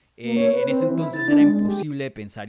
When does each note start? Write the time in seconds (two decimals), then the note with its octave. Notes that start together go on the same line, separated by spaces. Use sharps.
0.24 A#3
0.36 C#5
0.53 B4
0.68 C4
0.82 E3
0.97 E4
1.14 A6
1.28 D4
1.40 G#3
1.55 G#3
1.68 G4